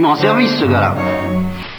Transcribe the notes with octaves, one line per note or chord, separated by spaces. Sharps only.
D3 C5
G2 C#3
F#2 D#4 C#5
F#3